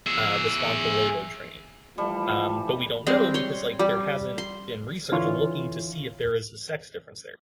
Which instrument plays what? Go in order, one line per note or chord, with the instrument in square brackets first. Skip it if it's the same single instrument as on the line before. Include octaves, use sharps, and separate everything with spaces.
[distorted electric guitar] G#4 E5
[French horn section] E3 F3 A3 [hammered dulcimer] G3 [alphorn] F4 [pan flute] A5
[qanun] G3 G#3 C4
C#5 C6
G3
C6
[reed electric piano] D3 E3 F4 C#5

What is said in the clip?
uh, respond to low load training. Um, but we don't know because like there hasn't been research looking to see if there is a sex difference there.